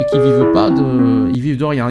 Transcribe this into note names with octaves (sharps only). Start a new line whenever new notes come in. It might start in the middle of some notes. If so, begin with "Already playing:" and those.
Already playing: D5
G#4
E4
C4
C4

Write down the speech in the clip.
qu'ils vivent pas de, ils vivent de rien.